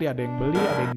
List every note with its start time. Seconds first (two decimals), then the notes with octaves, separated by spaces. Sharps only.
0.19 D4
0.55 G#1 F2 A2 G#4 A#4 D5 G#5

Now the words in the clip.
dia ada yang beli, ada yang